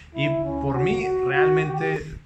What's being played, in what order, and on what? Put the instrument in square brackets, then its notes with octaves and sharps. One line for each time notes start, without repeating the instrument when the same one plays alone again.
[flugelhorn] E4
C#4
F#4
F#4
F#4
G4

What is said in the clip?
Y por mí, realmente,